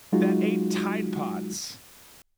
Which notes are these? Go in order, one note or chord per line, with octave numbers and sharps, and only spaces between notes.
F#3 G#3 D#4 F4 F#4